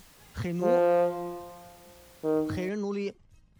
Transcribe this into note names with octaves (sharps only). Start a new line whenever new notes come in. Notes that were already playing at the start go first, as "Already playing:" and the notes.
F3
D#3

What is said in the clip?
黑奴、黑人奴隶，